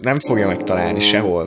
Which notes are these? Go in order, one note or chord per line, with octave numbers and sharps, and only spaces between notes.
E3 F#3 A3 C4 D4 C5
G#2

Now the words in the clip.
nem fogja megtalálni sehol